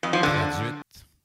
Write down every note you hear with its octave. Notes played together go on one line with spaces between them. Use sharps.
F2
F3
D3